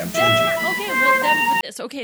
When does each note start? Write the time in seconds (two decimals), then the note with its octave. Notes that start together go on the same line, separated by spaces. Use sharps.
0.16 E5
0.58 B5
0.89 C5
1.24 A#5